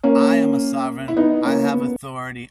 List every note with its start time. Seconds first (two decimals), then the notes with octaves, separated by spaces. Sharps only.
0.03 A#3 C#4
1.08 E4
1.17 B3 D#4
1.45 A#3 C#4
1.73 B3